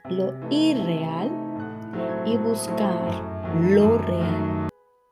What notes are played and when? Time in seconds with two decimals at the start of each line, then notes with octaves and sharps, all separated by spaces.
0.05 C3
0.42 E3 A3 D#4
0.79 C3
1.17 E3 A3 D#4
1.56 A2
1.93 F#3 A3 C4 E4
2.30 A2
2.67 F#3 A3 C4 E4
3.06 F#2
3.43 D#3 F#3 A3
3.82 F#2
4.19 D#3 F#3 A3